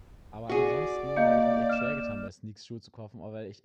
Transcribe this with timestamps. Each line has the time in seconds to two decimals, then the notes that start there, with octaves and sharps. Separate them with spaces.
0.50 F#4 G#4 D5
1.16 A#3 D#5 F5 G6
1.69 F6 E7